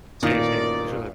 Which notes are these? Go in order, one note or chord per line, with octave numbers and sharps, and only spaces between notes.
A1 A#2 D#3 A#3 D5